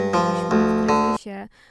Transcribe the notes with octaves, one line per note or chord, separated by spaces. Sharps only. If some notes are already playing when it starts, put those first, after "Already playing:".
Already playing: G2
F3
D2
D3